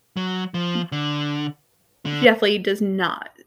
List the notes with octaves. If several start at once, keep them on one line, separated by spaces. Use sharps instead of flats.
F#3
F3
D3
D3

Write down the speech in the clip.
she definitely does not